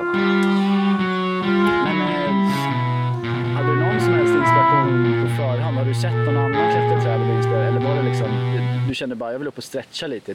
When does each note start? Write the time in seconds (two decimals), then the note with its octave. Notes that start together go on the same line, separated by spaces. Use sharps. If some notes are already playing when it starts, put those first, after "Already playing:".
Already playing: F4
0.14 G3
0.56 F#4
0.99 F#3
1.42 G3 F4
1.64 G#3
1.84 F#3 E4
2.06 F3
2.27 G3
2.49 C#3
2.70 B2
3.12 F4
3.23 A#2
3.34 B2
3.44 B2
3.55 F#4
3.90 A2
3.98 A#2 F4
4.19 A2
4.40 A#2 E4
4.51 B2
4.62 C3
4.72 C#3
4.82 B2 F4
5.04 A#2
5.25 A#2
6.11 A4
6.53 A2 G#4
6.74 A#2
6.96 A#2 G4
7.81 B2
8.24 B2